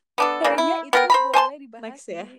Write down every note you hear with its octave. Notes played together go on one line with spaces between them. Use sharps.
B3 D4 A4
C#3 E3 A#3
E4
B3 A#4 G5
C5 A#5 B5
C5 G#5 A5 C6